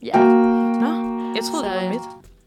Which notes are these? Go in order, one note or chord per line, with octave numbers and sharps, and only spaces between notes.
A#3 F#4 G5